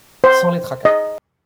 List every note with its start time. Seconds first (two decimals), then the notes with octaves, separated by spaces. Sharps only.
0.24 C5
0.85 D#5